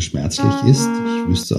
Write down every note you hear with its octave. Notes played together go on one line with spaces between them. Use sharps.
C#4
A#3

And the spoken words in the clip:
schmerzlich ist. Ich wüsste